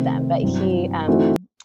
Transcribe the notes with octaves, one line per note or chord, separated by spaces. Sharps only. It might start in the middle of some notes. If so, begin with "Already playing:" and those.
Already playing: C3 D#3 A3 C4
G2 F#3 C4 E4
E3 A3 C4 D#4 F#4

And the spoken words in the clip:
them. But he um,